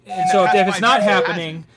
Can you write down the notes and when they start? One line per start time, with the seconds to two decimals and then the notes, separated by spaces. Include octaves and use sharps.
0.10 F#5
0.84 F5
0.96 D#5
1.08 B4